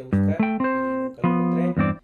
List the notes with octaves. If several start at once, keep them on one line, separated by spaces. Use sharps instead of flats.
G2
A3 G5
C4 C5
F3 B3
E2 G2 C4 D5